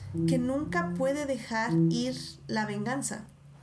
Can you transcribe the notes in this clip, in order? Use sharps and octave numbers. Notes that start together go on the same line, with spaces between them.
E3
F3
E3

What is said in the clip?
que nunca puede dejar ir la venganza,